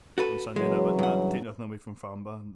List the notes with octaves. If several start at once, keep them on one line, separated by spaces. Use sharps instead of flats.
F#4 A4 B4
C#3 E3 F#3 G#3
G2 F#5